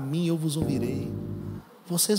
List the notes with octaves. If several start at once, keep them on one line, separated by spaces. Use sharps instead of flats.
G#1 G2 A#2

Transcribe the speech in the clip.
mim, eu vos ouvirei. Vocês